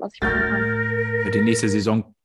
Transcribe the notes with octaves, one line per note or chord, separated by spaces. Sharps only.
A2 A#4 F6 G6 A6